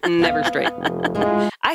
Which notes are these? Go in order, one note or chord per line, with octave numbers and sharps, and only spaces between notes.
B3 D#5 F5
F1
G#3 E4 F4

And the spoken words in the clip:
never straight. I